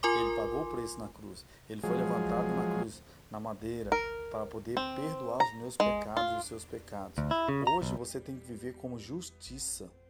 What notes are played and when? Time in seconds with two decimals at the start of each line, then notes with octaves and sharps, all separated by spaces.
0.03 F4 A#4 G#5 C6 D6
1.83 F3 F#3 G#3 G#4
3.92 A#4
4.77 C4
5.40 A#5
5.80 G#3
6.17 F4
7.18 D2
7.31 E4
7.49 C#3
7.67 A#5
7.82 B1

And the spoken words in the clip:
Ele pagou o preço na cruz. Ele foi levantado na cruz, na madeira, para poder perdoar os meus pecados e os seus pecados. Hoje você tem que viver como justiça